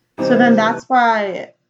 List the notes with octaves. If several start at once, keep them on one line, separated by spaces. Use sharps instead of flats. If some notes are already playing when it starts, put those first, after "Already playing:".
C3 E3 G3 D#4 C5
B4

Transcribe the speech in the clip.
so then that's why,